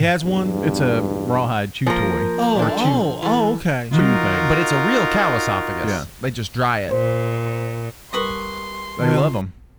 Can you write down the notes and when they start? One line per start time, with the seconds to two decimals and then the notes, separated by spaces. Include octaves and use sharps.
0.23 B1 E2 G2
1.87 F3 A#3 A#4
2.59 D4 A4
3.22 E3 A4
3.93 D#4 F4 F#4 A#4
6.91 A#2 C5
8.13 G3 G4 A#4 B4 C6 C#6 D#6
9.02 F4 C5 A5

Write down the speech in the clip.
has one. It's a rawhide chew toy. Oh, or chew, oh, oh, okay. chew but, thing. but it's a real cow esophagus. Yeah. They just dry it. they Well, love them.